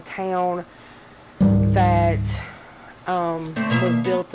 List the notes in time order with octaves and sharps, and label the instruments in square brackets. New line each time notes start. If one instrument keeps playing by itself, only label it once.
[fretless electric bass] C#2 G#2 D#3 G3
[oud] D3 A3 C4
B2 A#3 E5
B3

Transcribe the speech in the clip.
town that um, was built